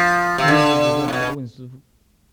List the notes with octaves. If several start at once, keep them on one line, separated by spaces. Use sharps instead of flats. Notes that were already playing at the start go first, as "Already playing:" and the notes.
Already playing: F3
C3
D3
A2
B2